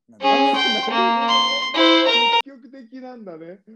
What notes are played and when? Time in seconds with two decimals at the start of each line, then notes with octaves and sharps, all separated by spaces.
0.21 C#4 G#4
0.55 G5 C6
0.91 A#3
1.28 C6
1.74 E4 C5
2.07 A#4 A#5